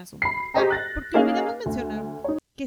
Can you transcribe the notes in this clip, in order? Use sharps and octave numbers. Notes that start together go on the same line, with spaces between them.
B5 C7
G4 G#4 C5 D#5 G5 A#5
F#6 A6 A#6
A#3 C#4 D#4 G#4 D#5 F5
D2
D#4 C#5